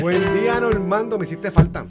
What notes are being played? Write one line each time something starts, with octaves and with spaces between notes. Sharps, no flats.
E3 G3 E4